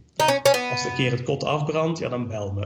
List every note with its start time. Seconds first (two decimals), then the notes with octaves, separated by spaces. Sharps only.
0.20 D#4
0.28 C#4
0.45 C#4
0.54 B3